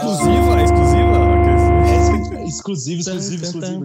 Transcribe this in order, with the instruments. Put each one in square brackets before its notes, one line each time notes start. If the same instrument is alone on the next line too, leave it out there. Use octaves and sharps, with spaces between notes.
[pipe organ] D2 G2 F4 F5